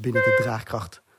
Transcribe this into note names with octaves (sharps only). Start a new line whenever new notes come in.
C5